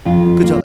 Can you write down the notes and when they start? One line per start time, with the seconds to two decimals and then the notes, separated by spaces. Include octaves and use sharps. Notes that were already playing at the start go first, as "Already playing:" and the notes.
0.05 F2 F4
0.44 A#3